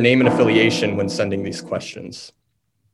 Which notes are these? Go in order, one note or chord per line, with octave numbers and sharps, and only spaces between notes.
E3 F3 A#3 B3 D4 D#4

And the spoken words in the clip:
name and affiliation when sending these questions.